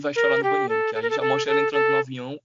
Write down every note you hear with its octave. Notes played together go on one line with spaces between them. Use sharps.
A#4
G4
A4
A4
A#4
A4
A4
A4
A4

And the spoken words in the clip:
vai chorar no banheiro, que aí já mostra ela entrando no avião